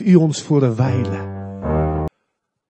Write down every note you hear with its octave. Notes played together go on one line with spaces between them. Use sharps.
G2
D#2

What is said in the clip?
u ons voor een wijle